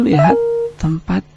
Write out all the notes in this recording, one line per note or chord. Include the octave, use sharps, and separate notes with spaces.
F#5
E5
G#5
A#4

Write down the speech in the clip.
lihat tempat